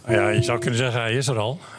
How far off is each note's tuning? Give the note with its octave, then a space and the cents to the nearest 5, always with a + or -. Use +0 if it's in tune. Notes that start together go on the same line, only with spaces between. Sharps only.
F4 +0 E5 +0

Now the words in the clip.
Ja, je zou kunnen zeggen, hij is er al.